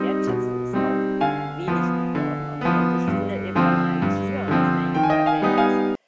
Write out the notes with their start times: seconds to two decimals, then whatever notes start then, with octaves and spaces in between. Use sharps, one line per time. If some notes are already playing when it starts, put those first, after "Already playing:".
Already playing: G3 C4 D#4 D#5
0.27 B2
0.73 G3 C4 D#4
1.21 D3 F5 G#5
1.68 F3 B3
2.15 D3
2.61 F3 B3
3.07 G2
3.55 D3 F3 C4
4.02 G2
4.48 D3 F3 C4
4.94 D#3 G5
5.03 G#5
5.10 D#5 G5
5.26 F5 G#5
5.42 G3 B3 D#4
5.57 F5 G#5